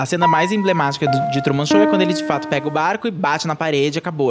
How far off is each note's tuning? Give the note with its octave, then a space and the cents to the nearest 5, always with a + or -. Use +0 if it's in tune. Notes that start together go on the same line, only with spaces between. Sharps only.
B5 -35
F5 -10
D#4 -30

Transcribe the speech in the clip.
A cena mais emblemática do, de Truman Show é quando ele de fato pega o barco e bate na parede e acabou.